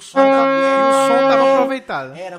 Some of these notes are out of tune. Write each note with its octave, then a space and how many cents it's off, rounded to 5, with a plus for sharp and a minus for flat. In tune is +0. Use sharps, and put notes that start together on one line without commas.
C#4 -40